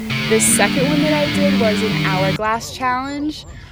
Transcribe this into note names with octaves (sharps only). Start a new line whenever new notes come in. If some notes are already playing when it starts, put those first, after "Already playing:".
Already playing: A3
C3
D3
A2
G2 A#3
F2 D#3
G2 D4
A2
F2 G3
G2
G2 G3
D#3
D#3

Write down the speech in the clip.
The second one that I did was an hourglass challenge.